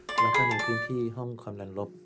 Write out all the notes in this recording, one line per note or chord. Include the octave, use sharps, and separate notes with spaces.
D5
C6
G#4 B5
A5
D5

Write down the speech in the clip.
แล้วก็ในพื้นที่ห้องความดันลบ